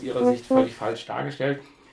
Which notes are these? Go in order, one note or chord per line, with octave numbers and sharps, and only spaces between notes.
B3
C4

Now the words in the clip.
ihrer Sicht völlig falsch dargestellt,